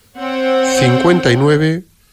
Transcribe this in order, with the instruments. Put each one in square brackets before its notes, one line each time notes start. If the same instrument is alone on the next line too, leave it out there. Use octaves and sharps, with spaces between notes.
[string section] C4 C5 C#5 F#5 G5